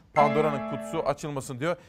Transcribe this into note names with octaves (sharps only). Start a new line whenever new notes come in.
A3 D5 E5 G#5 E6 C7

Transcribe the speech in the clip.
Pandora'nın kutusu açılmasın diyor.